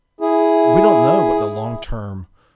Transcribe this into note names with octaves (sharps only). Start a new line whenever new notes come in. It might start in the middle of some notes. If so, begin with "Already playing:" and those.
E4 G#4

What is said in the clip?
we don't know what the long term